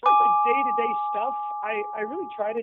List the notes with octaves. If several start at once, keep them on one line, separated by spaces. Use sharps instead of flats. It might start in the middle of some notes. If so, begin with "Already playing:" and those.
G#5 D6